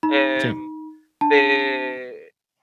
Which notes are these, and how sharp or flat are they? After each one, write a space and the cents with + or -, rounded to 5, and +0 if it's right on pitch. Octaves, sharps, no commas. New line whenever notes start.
D#4 +5 B5 -45
D4 +0 A5 +10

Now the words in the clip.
sí, em, de